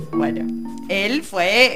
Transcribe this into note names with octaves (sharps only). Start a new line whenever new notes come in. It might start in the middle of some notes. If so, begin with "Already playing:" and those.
Already playing: D#3
A#3 E4
A#3
C#4
G3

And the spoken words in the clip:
Bueno, él fue